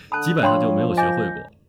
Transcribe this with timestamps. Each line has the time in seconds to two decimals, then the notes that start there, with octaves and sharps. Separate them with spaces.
0.12 D3 A5 B5 D#6 F#6
0.43 F3 D4 C#5 F5 G5 B5 C6
0.97 D#5 G#5 D6 G6 A#6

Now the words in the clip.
基本上就没有学会过。